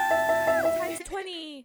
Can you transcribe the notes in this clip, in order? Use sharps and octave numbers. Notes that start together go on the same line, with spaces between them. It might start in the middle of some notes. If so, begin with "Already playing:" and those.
Already playing: G5
E5
E5
E5
E5